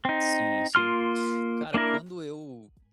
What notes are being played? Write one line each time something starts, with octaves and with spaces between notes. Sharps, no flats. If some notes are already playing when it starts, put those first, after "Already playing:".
C4 D#4
A#3 F4 C6 F6
A#3 D4 E4 A#4